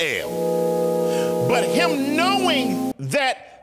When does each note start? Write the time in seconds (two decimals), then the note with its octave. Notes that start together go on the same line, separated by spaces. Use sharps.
0.22 F3 A#3 D#4 G#4 B4
1.96 A#2 F3 G#3 C4